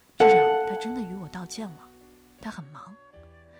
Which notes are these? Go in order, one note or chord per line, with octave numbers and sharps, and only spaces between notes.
A4 F#5